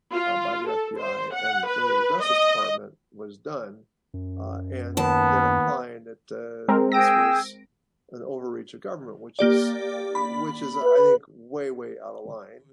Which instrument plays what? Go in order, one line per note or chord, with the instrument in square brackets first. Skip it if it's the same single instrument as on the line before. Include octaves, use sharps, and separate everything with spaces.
[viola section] F4
A4
C5
F#5
B4
D#5
[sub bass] F#2
[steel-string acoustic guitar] D#2 A5 [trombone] B3
[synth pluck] G#3 C4 A#4
[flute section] G#4 G5 E6 [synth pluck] A#6 D7
[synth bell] A#3 G4 D5
B5
[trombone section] B4